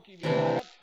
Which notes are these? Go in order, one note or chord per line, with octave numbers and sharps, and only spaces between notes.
C3 E3 A3 D4